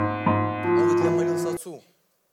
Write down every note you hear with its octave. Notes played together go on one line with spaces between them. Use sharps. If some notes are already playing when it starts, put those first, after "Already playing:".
Already playing: G#2
G#2
F3
E3